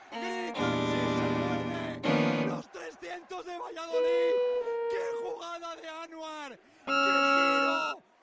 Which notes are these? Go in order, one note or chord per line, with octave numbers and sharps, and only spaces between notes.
A#3
E2 A#2 G3 G#3 D4
D#3 F3 A#3 B3 C#4 D4
B4
A#4
C#4 E6 F6